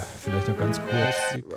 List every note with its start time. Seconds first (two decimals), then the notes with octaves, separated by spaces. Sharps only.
0.22 C#4 G4
0.56 A2 E3 G#3
0.87 C5 D#5 F#5 G5 A5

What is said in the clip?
äh, Vielleicht noch ganz kurz. Ausblick.